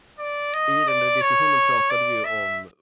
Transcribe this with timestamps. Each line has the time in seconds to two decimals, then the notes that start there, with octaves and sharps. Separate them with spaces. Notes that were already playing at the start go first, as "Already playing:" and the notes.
0.19 D5
0.54 D#5
0.88 D5
1.21 C#5
1.90 D5
2.24 E5